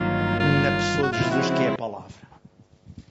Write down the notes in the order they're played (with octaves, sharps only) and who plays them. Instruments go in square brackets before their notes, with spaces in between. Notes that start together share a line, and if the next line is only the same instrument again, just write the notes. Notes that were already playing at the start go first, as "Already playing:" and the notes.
Already playing: [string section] G1 G2 D#3 F#3 A#3 [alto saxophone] F4
[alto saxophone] F4
F#4
[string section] C#3 F3 G#3 C4 E4 [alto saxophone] F4
[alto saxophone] F#4
F#4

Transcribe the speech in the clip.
na pessoa de Jesus, que é a palavra.